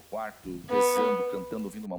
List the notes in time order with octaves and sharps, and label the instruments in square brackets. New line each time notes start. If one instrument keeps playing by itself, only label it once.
[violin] B3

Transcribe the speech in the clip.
quarto, rezando, cantando, ouvindo uma